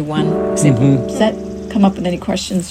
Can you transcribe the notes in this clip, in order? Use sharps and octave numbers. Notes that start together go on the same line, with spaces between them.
G3 A3 D#4 F#4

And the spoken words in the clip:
one example. Mm-hmm. Does that come up with any questions